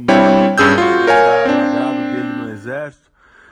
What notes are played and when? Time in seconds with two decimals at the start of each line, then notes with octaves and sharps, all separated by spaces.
0.08 G3 C4 D4 E4 C#5 G5
0.58 G2 C#4 G#4 E6 G6
0.78 F4 F#4
1.07 A#4 C#5 F5 G#5
1.45 C4 D4